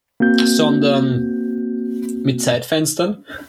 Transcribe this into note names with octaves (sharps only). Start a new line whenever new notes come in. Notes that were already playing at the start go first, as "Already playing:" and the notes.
A#3 C4 F#4 G6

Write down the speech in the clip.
sondern mit Zeitfenstern.